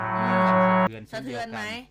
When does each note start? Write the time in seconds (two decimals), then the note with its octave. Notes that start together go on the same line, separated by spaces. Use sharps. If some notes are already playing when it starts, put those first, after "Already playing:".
Already playing: A2 F#3
0.28 C#5